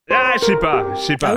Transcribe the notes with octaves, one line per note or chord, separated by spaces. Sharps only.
C5
A#4
G4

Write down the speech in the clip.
Ah, je sais pas, je sais pas.